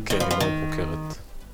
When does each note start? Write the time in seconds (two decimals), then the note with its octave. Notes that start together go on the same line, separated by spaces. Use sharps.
0.10 D#3
0.20 F3
0.31 F3
0.40 D#3